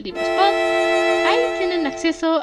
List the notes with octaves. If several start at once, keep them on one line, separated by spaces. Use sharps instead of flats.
F4 A4 E5 G5